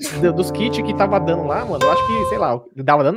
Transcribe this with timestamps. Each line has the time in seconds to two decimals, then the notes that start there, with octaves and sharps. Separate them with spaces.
0.11 F2 D3
1.81 C5